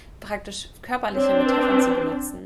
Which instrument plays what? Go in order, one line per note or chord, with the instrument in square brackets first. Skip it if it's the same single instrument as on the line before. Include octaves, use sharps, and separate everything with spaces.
[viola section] C4 D4 [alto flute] C#5
[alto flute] B4